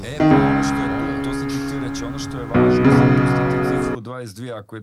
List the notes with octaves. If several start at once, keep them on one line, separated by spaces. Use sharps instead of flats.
D#3
C#2 C#3
B1 B2
C#3
B1 B2